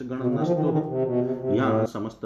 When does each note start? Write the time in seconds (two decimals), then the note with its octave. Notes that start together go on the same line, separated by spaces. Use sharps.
0.18 B2
0.27 C#3
0.35 D#3
0.43 F3
0.52 D#3
0.60 E3
0.69 D#3
0.86 C3
1.02 B2
1.19 C3
1.36 C3
1.52 A2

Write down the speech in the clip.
गण नष्ट हो। यहाँ समस्त